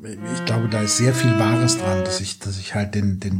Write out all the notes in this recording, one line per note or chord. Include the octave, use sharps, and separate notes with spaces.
F3
D#4
E4
F#3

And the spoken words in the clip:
ich glaube, da ist sehr viel Wahres dran, dass ich, dass ich halt den, den,